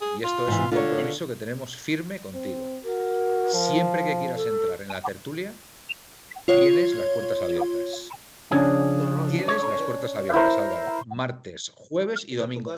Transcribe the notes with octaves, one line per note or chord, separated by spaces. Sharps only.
G#4
F4
G#2 E3
D3 F4 C#5
C4
F#4 A#4
F3
A4
F4 C#5
C#3 F3 C#4 D4 G#4
C#5
E4 A#4 C5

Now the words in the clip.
Y esto es un compromiso que tenemos firme contigo. Siempre que quieras entrar en la tertulia, tienes las puertas abiertas. No, Tienes no las es. puertas abiertas, Álvaro. Martes, jueves y domingo.